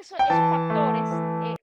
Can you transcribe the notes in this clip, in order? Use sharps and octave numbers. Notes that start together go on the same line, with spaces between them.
G5
E3 A5
A3
E3